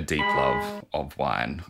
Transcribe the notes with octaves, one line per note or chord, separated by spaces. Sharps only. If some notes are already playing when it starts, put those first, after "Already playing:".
G#3 B5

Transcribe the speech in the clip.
deep love of wine.